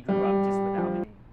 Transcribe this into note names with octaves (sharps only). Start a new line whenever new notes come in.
G3
F3